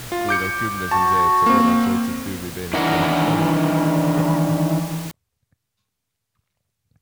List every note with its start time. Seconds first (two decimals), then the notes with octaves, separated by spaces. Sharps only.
0.12 F4
0.29 D6 G6 C#7
0.91 F#4 A5
1.46 A#3 C4
2.73 D#3 E3 D4 E4 A#4 F#5